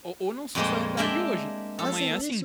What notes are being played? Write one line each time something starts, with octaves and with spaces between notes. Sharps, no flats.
F2 A#2 G3 G#3 A#3 C5
G#3 A#3 D4 E5 G5
A4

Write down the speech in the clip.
Ou, ou não são sua realidade hoje. Mas Amanhã é esse sim.